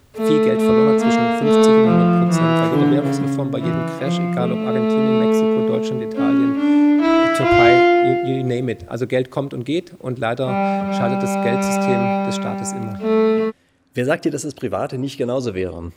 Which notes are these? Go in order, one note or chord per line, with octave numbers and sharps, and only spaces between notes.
A3
A3
A#3
A3
F3
E3
D3
C#3
E3
F3
A3
C#4
D4
E4
F4
G3
G3
A3